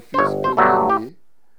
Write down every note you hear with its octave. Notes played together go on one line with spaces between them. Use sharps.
C5
G1 C#5
C5
G2 D3 F#3 A3
G4